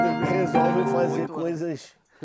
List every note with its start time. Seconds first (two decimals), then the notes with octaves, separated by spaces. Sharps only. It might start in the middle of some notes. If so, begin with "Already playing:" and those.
Already playing: C3 A#3 F5
0.22 D3
0.55 A#3 G5
0.85 C3